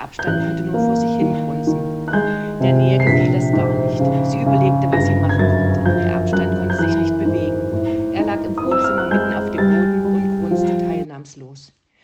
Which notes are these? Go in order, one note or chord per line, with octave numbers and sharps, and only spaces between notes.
G6
A1 F#6
A#3
D#3
D#3
F#6
G#3 G6
C3
C7
A#1 B6
G#2
C#3
C#3
G1 A#6
G#6
F#2 A6
F3 G6
F#2 F#6
G6
E3 F#6
G#2
A2
D#4
D#6
C4
E6
F6
F#6
G#3 G6
G3 A6
G3
F3